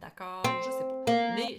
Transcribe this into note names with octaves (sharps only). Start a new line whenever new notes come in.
C4
A#3